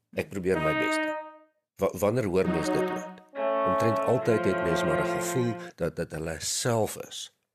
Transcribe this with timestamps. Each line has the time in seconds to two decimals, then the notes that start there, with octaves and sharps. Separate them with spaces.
0.56 D#4 D#5
2.44 F#3 D#4
3.36 A3 C#4
4.22 A2 F3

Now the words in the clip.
Ek probeer my beste. W wanneer hoor mens dit ooit? omtrent altyd het mense maar 'n gevoel dat dit hulle self is